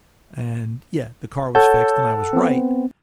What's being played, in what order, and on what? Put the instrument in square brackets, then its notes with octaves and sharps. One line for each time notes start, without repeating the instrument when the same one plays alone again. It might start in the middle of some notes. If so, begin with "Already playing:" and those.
[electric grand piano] A4 F#5 [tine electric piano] C#5 A5 G6
[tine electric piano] B3 C4